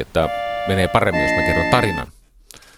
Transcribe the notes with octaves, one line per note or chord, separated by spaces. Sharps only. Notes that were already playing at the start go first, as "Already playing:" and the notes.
D5 F5
A#1 D#5 A5 C7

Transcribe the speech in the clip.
että menee paremmin, jos mä kerron tarinan.